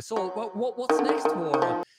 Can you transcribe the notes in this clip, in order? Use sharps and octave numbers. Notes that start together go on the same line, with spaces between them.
F#3
D#3
D3
D#3
D#3
D#3
F3